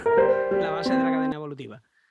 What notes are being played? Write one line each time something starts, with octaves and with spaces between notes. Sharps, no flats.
A#4
G3 C5
G3
C4